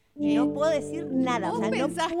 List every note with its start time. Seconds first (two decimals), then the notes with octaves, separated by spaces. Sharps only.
0.17 G2 D3 G3 D4
1.09 A2 F3 C4
1.55 A3